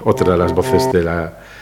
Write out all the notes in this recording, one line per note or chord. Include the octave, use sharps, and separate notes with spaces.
C3
C3
C3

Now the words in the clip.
Otra de las voces de la,